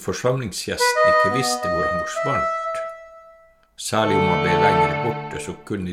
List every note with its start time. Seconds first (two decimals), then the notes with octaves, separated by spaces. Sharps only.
0.80 B4
0.96 D#5
1.30 B3
1.62 D#5
2.16 E5
4.02 D3 A3 A4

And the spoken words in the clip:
forsamlingsgjesten ikke visste hvor han forsvant, særlig om han ble lengre borte, så kunne